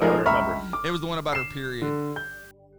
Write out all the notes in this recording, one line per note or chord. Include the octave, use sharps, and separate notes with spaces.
F3 G#3 A3 D#4 A#4
C#2 E5 A#5 B5 C#6 F6
D6
C7 E7
D3
G6